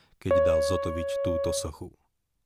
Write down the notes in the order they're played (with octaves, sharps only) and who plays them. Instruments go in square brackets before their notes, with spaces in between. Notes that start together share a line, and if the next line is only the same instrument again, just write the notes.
[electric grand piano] C#5